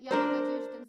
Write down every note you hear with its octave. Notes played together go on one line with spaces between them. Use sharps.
D4 A#4 C5